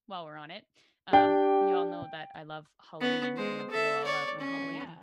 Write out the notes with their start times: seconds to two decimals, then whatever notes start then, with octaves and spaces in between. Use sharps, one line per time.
1.13 D4 G4 G5
3.01 B3 C#4
3.36 G#3 C5
3.70 A4 E5
4.03 C#5 D5
4.40 C#4